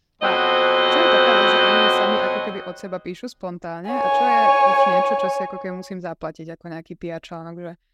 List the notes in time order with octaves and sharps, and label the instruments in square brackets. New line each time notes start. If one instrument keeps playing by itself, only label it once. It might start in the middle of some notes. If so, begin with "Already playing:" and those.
[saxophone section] F2 B2 F#3 C4 F#4 D#5
[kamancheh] C#5 G#5